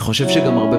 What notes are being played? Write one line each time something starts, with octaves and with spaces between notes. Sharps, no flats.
F#3 E4
C#4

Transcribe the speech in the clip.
חושב שגם הרבה